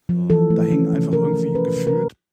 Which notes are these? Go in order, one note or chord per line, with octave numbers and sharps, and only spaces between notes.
F3
E3 A4
A3
C#4
C3
E3 A#4
A3
C#4 B4
C3
A#4